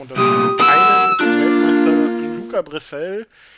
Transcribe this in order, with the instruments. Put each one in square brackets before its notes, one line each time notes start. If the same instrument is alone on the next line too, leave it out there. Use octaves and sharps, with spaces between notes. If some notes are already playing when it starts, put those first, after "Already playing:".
[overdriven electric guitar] C2 A#2 [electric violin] G4 D#6
[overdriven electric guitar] A#4 F#5 [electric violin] E6
[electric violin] A#3 F4 [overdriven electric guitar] D4